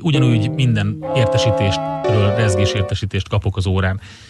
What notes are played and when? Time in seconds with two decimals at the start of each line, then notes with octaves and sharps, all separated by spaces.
0.14 G2 C3 D#3
1.03 C#4 C5 E5
2.04 G3 A#3 F#4 C5 D5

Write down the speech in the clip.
Ugyanúgy minden értesítéstről rezgés értesítést kapok az órán.